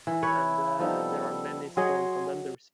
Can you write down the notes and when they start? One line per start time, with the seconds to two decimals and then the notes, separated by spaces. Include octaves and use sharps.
0.07 E3
0.23 E4 B4 C#5
0.79 F3 G3 B3 D#4 A4
1.77 F#3 G#4 D#5 G#5 C6